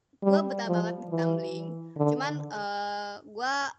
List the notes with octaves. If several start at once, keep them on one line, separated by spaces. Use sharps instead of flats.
G3
F3
E3
D3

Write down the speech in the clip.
gue betah banget di tumbling cuman uh, eh, gue